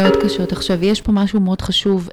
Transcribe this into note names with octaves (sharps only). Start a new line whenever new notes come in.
C#4 G4 G#4 A#4 C#5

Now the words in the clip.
מאוד קשות. עכשיו, יש פה משהו מאוד חשוב.